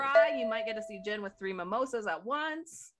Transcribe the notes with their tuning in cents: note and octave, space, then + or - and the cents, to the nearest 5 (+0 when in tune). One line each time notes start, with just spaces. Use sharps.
E5 -5